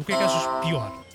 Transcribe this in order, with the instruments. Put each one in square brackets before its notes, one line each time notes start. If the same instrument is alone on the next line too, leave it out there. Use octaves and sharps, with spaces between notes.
[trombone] C3 [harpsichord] C4 E4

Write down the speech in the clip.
O que é que achas pior?